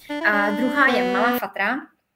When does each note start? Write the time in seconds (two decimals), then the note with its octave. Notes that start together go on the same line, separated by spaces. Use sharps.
0.10 D4
0.21 E4
0.32 D4
0.87 B3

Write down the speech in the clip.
A druhá je Malá Fatra,